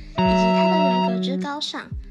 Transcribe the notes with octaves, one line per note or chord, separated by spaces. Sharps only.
F#3 E5 A#5